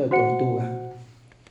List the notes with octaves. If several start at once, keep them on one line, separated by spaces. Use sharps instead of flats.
F#4 C5 F#5 C#7